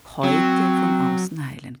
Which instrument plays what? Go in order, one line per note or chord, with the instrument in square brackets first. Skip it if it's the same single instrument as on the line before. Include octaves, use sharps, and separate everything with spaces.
[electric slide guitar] F#3 [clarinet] C4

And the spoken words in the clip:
heute von außen heilen